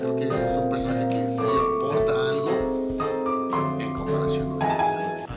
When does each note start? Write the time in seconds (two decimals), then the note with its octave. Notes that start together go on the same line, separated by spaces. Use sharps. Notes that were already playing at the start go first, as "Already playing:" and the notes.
Already playing: B2 F#3 A3 C4
0.30 A#2 G3 C4 F4 D#6
0.85 A#2 G3 C4 F4
1.37 A2 F#3 A3 D6
1.48 C#6
1.59 D6
1.90 A2 F#3 A3
2.46 G#3 C4 D#4 F#4 A4
2.98 G#3 C4 D#4 F#4 A4 D#6
3.26 D6
3.53 F2 D3 F#3 A3 C6
4.06 F2 D3 F#3 A3
4.60 E3 G#3 B3 D#4 G#5
4.70 A5
4.79 G#5